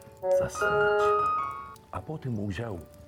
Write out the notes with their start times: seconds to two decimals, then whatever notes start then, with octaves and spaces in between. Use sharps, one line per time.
0.23 F#3
0.55 D#6
0.61 G#3 F6
0.81 F6
1.00 D#6
1.19 D#6
1.38 C#6